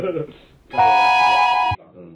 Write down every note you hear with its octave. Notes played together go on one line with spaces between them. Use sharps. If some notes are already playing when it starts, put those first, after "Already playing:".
F5 F#5 G#5 A#5 B5